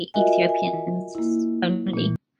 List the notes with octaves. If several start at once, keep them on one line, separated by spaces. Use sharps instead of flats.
F4 F#4 A#4 D#5 E5 G#5
G#5
A#3 E4
A#2 E3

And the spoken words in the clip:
Ethiopians only.